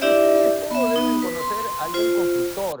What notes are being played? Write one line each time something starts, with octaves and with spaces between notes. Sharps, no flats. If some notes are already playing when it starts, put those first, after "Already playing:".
D4 E4 G4 D5 E5
B3 E5
B3 D#4
B4
C6
F4 C5